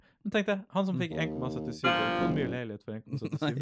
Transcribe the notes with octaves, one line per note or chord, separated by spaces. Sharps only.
D#2
G1 A#2 F3
F#1